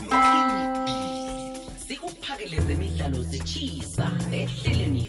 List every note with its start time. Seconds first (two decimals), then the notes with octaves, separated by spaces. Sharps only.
0.11 C4 B5
2.57 E2 D3 E3
3.98 B2 D3 F3
4.66 F2 A#2 D3